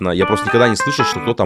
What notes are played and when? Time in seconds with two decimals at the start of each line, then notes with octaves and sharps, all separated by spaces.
0.21 D4 D5
0.47 G4 D#5 A5
0.80 C5
0.99 G#3 A4 G#5 B5 E6
1.12 D3 B3